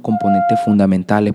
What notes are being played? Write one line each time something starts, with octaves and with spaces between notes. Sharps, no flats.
F5